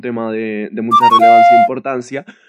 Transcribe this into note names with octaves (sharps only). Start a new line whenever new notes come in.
D6
A#5
C#6
F5